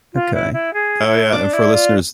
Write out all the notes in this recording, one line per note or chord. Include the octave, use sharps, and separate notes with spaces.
F4
E4
E4
G#4
E4
D4 D5
E4
F4